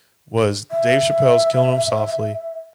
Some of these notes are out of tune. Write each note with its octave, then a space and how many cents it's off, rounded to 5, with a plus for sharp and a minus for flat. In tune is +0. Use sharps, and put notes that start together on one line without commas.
E5 +10